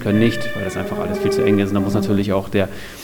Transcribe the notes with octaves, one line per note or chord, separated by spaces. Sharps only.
D5
F#4
G#3
G4
G3